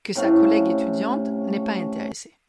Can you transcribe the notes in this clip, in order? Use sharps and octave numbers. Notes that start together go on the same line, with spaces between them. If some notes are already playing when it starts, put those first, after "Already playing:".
A2 C3 C#4 F5